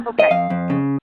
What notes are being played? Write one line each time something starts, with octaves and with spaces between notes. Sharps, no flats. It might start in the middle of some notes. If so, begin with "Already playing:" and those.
D#5
F2 F5
F2
C#3